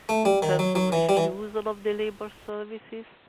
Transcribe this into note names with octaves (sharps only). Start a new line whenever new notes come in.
A3
G3
D#3
F#3
F#3
E3
G3
E3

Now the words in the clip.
in terms of refusal of the labor services,